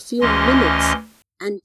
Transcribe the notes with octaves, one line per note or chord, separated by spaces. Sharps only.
D2 E3 C#4 D#5 C6